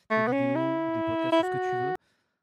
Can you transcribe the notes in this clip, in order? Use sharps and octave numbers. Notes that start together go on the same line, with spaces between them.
A3
B3
C#4
E4
E4
F#4